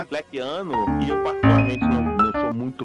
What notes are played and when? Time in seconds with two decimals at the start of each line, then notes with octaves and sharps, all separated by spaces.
0.73 A#5
0.87 D2
1.10 G4
1.43 A1
1.58 D#7
1.81 D#2
2.06 G#4
2.19 E6
2.34 D4